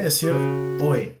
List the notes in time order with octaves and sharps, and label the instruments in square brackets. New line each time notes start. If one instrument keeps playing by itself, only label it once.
[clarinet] G4
[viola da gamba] C#3 [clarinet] F#4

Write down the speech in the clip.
de decir, oye,